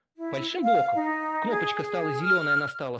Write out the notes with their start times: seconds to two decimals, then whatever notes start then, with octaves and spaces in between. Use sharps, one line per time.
0.17 E4
0.63 F5
0.95 D#4
1.50 G#4
1.73 G#4
2.21 F6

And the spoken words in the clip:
большим блоком, кнопочка стала зеленая, она стала